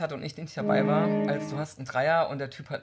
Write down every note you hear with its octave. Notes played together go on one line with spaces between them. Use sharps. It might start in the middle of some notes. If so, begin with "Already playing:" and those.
D#3 G#3 D4 D#4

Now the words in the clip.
hatte und ich nicht dabei war, als du hast einen Dreier und der Typ hat